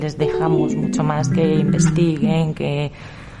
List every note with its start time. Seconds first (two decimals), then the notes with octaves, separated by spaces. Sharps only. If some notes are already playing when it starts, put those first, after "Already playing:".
0.21 F#4 A4
0.34 F#4 A4
0.46 D#4 F#4
0.53 E4
0.58 B3 D#4
0.70 A3 C4
0.82 G3 B3
0.95 A3 C4
1.19 C3 E3
1.31 D#3 F#3
1.43 D#3 F#3
1.55 E3 G3
1.68 D#3 F#3
1.77 E3
1.85 D#3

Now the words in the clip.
les dejamos mucho más que investiguen que